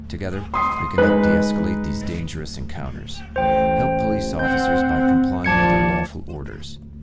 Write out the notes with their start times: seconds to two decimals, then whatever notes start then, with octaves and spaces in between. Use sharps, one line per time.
0.54 C6 D#6 C7
0.98 G#3 D#4 B4
3.36 A1 C5 G5
4.39 C4 F#5 G6
5.44 A#1 F3 D5 A5 G#6 C#7